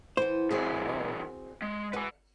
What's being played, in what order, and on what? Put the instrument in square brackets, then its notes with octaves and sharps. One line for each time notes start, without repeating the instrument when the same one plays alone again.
[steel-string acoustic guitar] E3 B3 [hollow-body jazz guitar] C5
[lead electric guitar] C#3 E3 [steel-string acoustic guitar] C4 F#4 G#4
[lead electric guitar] G#3
[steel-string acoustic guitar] G#3 F#4 [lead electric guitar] B4 G#5